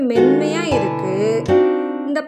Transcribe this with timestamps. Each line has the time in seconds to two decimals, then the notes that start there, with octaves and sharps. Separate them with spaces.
0.15 D#3 F#3 G#3 F4 F#4 A4
0.71 B2 D3 E4 D5 G#5 A5
1.48 C4 D4 D#4 F4 F#4 D5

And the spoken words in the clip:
மென்மையாக இருக்குது இந்த